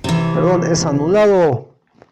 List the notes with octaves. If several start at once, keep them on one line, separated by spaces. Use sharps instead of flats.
C3 E3